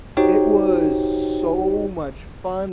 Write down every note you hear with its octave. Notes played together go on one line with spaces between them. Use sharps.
D#4 F#4 G4 C5 C#5 G5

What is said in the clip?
it was so much fun.